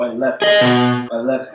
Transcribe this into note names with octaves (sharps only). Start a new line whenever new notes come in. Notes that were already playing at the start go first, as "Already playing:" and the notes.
G#4 D#5
B2